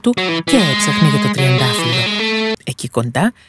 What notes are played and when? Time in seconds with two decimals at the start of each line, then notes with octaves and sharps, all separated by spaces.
0.18 F#3
0.29 E3
0.48 E3
0.59 G#3
1.38 F#3
1.58 G#3
1.79 E3
1.93 F#3
2.06 G#3
2.19 A3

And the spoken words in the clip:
του και έψαχνε για το τριαντάφυλλο. Εκεί κοντά